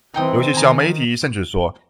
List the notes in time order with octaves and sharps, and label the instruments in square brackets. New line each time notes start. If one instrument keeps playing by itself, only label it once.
[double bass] E3 C4 [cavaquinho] D#4 G5 D#6
[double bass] D#3 [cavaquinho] G#5 A#5